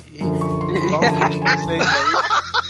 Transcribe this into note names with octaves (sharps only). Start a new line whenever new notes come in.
F#2 D3 F3
C#6
C6
C6
B5
F#2 D3 F3 A5
G#5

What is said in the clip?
e, e pau no cu de vocês aí.